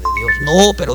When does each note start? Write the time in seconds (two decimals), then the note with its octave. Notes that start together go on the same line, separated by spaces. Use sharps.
0.05 C6
0.17 C#7
0.28 A6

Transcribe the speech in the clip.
de Dios. No, pero